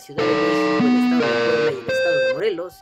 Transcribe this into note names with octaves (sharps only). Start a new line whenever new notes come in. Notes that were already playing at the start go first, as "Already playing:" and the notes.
D#4 A4
B3
A#4 D5
C5